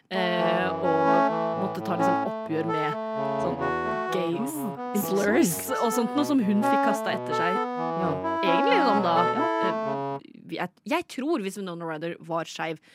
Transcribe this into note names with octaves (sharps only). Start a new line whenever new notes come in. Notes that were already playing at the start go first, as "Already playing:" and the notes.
A3
E3
F#2
C#4
A3
E3
A2
A2
C#4
A3
A2
A4
A3
C#3
E2
F#4
A3
E3
C#3
C#3
B3
E3
F#2
F#2
A4
B3
B2
B2
C#4
A3
B2
A4
B3
E3
F#2
E4
C#4
F#3
B2
A4
E4
A3
C#3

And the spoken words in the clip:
eh, Og måtte ta liksom oppgjør med sånn gay Ah, slurs og sånt, noe som hun fikk kasta etter seg. Ja. Egentlig som da ja. eh, jeg, jeg tror hvis Winona Ryder var skeiv,